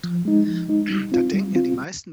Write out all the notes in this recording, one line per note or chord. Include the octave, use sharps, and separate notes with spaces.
F3
G#3 D#4
F3
G#3 D#4
G3
C4 F4
G3
C4 F4